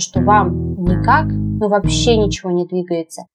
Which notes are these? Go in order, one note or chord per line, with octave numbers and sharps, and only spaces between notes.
E2 B2
G#1 G#2
A#1 D#3